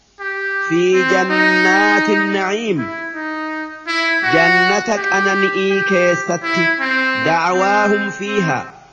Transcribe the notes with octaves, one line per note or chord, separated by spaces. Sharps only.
G4
C4
D#4
E4
D#4
E4
F#4
G4
G4
E4
C4
C4
C4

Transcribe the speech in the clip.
في جنات النعيم. جنتك أنا نئي كيستي. دعواهم فيها.